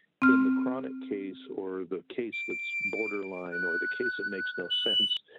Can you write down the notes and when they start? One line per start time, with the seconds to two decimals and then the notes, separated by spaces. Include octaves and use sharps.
0.22 C4 F6
2.33 D7
3.52 F#6
4.71 F#7